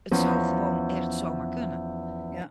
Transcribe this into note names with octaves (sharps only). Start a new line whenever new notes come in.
E2 F3 C#4